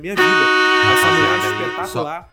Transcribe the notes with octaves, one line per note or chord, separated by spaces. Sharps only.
D#4 F#4